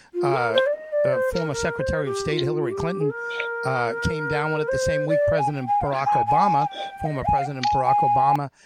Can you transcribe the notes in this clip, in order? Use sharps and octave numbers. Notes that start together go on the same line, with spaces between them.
F4
A#4
C5
D5
D#5
D5
C5
A#4
A#4
C5
G4
F4
G4
G#4
A#4
C5
D5
G#5
G5
G#5
F5
G5
G#5
G#5
G5
D#5
G#5
F5
G5
G#5
G#5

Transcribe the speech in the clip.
uh, uh, former Secretary of State Hillary Clinton uh, came down with it the same week President Barack Obama, former President Barack Obama,